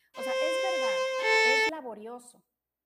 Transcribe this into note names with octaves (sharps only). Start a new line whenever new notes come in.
C5
A4